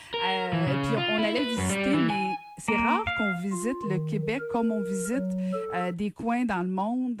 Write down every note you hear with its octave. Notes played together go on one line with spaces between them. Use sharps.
A#4
E3
C#3
F4
E4
B4
F#2
G3
E3
G#5
A#3
F5
F4
D#3
A#4
F#3
A4